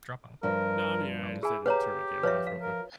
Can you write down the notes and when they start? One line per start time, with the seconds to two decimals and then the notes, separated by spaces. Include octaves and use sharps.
0.43 G2 F3 A#4
1.43 E4 G#4 G#5
1.66 G4 B4 C#5 F5 A#5
2.23 F3 B4 C#5 E5
2.47 F5
2.62 A#4